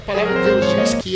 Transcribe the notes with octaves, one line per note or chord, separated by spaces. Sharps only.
F#3 G#4
A#4
C4
C5
G#3 C5
F3 C#5
A#3 D#5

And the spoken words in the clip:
palavra de Deus diz que